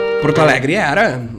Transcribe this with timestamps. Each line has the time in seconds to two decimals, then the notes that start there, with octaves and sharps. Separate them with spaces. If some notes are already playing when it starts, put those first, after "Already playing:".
Already playing: G3 A#4
0.35 C3